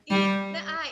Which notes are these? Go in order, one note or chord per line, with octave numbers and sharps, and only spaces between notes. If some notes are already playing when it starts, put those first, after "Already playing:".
G3